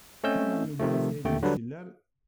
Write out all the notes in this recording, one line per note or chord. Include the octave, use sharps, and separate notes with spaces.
A3 C4 C#4 D#5 E6 G6
C3 D#3 F3 A3
D#2 D3 A3 G5
D3 F#3 G3 D4 B4